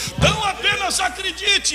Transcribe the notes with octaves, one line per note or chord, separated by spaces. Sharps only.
D#2 D3 E3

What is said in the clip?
Então apenas acredite,